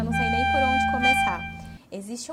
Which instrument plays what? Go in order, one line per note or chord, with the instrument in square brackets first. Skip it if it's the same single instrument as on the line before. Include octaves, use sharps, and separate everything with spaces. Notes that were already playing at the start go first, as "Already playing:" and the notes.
Already playing: [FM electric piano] E2 E3 A3
[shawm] G5
G5